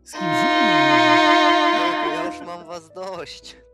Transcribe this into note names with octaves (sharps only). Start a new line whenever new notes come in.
D#4 F4